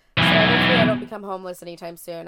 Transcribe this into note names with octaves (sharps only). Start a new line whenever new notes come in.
B1 E3